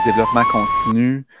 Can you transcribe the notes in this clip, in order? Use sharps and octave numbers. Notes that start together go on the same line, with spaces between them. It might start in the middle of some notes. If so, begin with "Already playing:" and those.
Already playing: A5
C6
C6
C#6